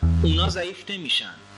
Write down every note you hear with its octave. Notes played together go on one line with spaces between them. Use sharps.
E2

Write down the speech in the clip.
اونا ضعیف نمیشن.